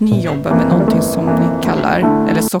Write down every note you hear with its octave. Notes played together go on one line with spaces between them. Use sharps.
G1 A#2
F2 E3 A#3
F3
G3
G1 A3
F2 E3 A#3
D2
D3 A3 E4 A4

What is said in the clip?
ni jobbar med någonting som ni kallar, eller så